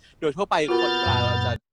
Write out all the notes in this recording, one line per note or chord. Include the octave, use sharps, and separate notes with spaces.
B3 F4 F#4 A#4 F6 G6 A6
F#2 A#2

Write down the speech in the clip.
โดยทั่วไปคนเวลาเราจะ